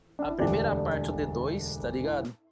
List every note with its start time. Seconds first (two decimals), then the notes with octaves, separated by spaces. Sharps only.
0.19 D4
0.30 E4
0.39 E1 D2 D3 D4 G4
2.04 E4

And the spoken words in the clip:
A primeira parte, o D2, tá ligado?